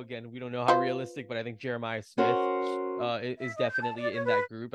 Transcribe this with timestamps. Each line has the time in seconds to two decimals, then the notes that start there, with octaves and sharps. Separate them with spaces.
0.68 F4 B4 C5
2.18 C#4 F#4 A#4 C5
3.38 E5
3.55 D#5
3.68 G6
3.81 A5
3.95 D5
4.11 C#5
4.24 B4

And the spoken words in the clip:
Again, we don't know how realistic, but I think Jeremiah Smith uh, is definitely in that group.